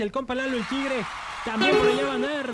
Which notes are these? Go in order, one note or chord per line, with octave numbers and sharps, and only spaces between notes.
F#4
G#4
G#4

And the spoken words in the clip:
El compa Lalo el Tigre también por allá van a andar.